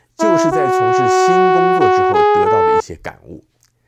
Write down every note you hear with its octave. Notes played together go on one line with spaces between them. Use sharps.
E4
F#4
F#4
G#4
A4